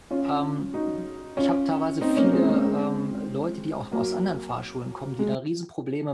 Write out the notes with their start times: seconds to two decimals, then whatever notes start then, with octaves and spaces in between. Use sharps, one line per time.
0.11 C#4 F4
0.73 D#4 F#4
1.37 C#4 F4
2.01 C4 D#4
2.17 A#3 C#4
2.33 G#3 C4
2.49 A#3 C#4
2.64 G#3 C4
3.91 F#3 A#3
5.19 G#3